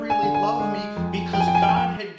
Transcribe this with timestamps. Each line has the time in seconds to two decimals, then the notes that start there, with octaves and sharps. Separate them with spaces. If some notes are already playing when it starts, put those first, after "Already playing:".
Already playing: D4
0.10 G#5
0.23 D3
0.34 G#5
0.59 G#3
0.97 F2
1.33 F2 G5
1.40 G#5
1.48 G5
1.55 G#5
1.62 G5
1.69 F2 G#5
1.76 G5